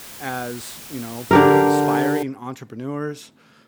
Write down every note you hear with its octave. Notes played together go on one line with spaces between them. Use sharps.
D3 G4 A#4